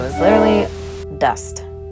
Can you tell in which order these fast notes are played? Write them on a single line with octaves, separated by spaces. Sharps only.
F#5 D4 E5 E4 A#4